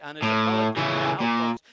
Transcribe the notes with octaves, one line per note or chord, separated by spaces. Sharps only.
A2
C#3 E3
A#2